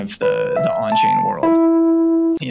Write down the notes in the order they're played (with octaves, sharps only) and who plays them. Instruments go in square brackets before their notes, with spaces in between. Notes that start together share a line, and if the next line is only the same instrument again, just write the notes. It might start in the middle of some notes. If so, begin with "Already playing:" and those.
[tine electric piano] B4
E5
A5
E4